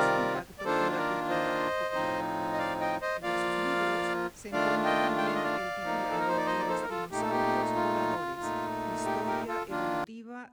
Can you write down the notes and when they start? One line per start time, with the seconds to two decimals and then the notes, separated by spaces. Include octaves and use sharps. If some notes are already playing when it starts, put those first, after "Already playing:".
Already playing: C3 D#3 G3 C4 F4 A#4 D5
0.59 D5
0.65 D#3 A#3 D4 F4 A4 C5
0.92 C5
0.97 A#4 D5
1.29 C5 D#5
1.94 A2 F3 C4 D#4
2.52 D#5
2.58 D5 F5
2.80 D#5 G5
3.02 C5 D#5
3.23 F3 A#3 F4 D5 F5
4.52 D#3 A3 D4 F4 D5 F5
4.85 D#5 G5
5.17 G5
5.25 F5
5.35 D#5
5.43 D5 F5
5.81 F3 A#3 D#4
6.10 A4
6.19 A#4
6.28 C5
6.37 D5
6.46 C5 D#5
6.59 D5
6.68 A4 C5
6.83 A#4
6.89 F4 A4
7.11 A#2 A3 D#4 G4
7.21 A4
7.31 G4
7.75 F4
8.40 A#2 A3 D#4
9.05 G4
9.26 G4 A#4
9.48 F4 A4
9.70 D#3 A#3 D4 F4